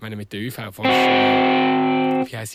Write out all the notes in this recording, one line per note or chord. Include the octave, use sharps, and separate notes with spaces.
C4 F#4